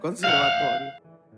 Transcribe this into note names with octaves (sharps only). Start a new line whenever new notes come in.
F5 F#5